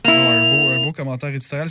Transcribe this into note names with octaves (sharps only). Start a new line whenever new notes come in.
A#3 E4 F7